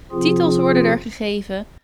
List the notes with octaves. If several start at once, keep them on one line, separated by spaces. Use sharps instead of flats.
C3 F3 C4 F4 G#4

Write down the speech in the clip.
Titels worden er gegeven.